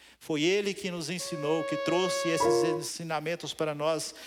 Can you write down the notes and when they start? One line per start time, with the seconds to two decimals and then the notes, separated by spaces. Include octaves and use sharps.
1.21 C#5
2.40 F4 A#4 B5